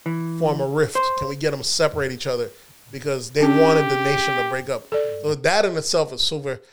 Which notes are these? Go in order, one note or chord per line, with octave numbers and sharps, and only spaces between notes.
E3
C5
C#4 D4 G4
A4 D5